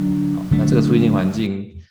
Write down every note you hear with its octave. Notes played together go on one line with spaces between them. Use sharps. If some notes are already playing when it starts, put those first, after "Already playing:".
Already playing: D3 F#3 D4
D3 F#3 A3 D4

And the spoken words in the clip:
好，那这个促进性环境